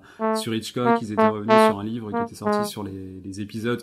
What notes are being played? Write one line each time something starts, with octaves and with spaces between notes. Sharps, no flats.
A3
A#3
A3
A3
A#3
G#3